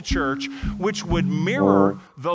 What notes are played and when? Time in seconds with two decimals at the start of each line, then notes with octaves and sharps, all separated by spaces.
0.11 C#4
0.63 D3 G#3
1.10 C#3 F#3
1.58 G2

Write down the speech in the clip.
church, which would mirror the